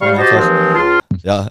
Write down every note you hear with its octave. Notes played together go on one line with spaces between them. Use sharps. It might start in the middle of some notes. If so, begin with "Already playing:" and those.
G3 F5 C#6
F#4 G4 C5 D#5 A5
D#2 E3 F3 G#3 C4
C#2 F4 A5 C6 F6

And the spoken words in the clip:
man einfach ja,